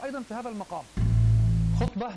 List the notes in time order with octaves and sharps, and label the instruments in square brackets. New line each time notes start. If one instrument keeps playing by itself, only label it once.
[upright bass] A1 E3